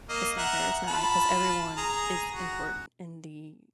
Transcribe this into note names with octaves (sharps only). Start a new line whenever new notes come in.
A#3 D#5
E5 F#5 A#5
F4 A5 B5
G#4 A#5
F#4